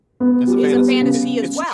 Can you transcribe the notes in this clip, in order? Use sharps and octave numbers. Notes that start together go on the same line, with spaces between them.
B3
G3
B3
C#3